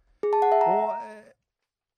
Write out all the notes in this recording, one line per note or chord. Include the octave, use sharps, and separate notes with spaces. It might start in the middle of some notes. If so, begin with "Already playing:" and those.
G#4
A5
F#5
E5
A#5